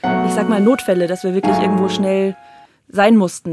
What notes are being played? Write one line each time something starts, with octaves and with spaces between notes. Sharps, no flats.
B2 F#3 A3 F#5
G#2 F#3 A3 F5 G#5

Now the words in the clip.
ich sag mal, Notfälle, dass wir wirklich irgendwo schnell sein mussten.